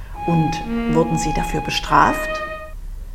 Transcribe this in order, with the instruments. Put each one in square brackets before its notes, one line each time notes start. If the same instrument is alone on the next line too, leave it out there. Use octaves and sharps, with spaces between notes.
[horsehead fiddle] G#5
A#3
G#5
D#5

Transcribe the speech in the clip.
und wurden Sie dafür bestraft?